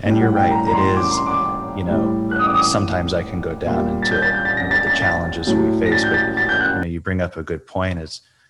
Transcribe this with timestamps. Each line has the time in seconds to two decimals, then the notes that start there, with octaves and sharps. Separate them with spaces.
0.06 A2 G3
0.21 F#5
0.36 G5
0.51 A#5
0.67 A#5
0.73 C6
0.96 D6
1.11 C6
1.26 D6
1.87 A2 G3
2.31 F#6
2.39 D#6
2.47 D6
2.54 D#6
3.66 A#2 G3
4.02 A6
4.11 G6
4.22 A6
4.34 G6
4.45 A6
4.57 A#6
4.71 A6
4.87 A6
5.02 A6
5.47 A2 F#3
5.86 A#6
5.92 A6
6.04 G6
6.14 A6
6.37 A6
6.49 G6
6.61 F#6